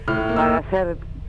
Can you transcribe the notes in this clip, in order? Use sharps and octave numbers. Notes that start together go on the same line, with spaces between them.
A2 F6
A#3
E6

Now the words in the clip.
para hacer